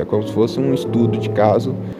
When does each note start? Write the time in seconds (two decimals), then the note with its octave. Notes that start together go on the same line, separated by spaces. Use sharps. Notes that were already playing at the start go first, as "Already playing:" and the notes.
0.10 G#2 C#5
0.24 G#2
0.40 F3
0.55 F3
0.63 B4
0.69 G#3 A4
0.80 A2 A4
0.88 G#4
0.98 G#3
1.08 G#4
1.12 A2
1.28 G#3 A4
1.42 D3
1.57 F#2